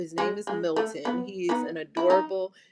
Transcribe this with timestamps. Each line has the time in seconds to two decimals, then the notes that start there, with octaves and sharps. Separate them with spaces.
0.18 G#3
0.47 G#3
0.76 A3
1.05 B3
1.49 B3 D#4
1.97 E4
2.10 D#4